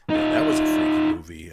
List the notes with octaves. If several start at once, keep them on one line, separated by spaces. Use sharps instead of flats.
D#4 F4